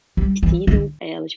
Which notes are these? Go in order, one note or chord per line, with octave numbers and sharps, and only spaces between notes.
G3
E3
D3